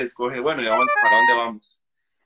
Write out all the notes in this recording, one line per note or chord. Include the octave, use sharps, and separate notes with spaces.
E5
D6
D5
G#5
A#5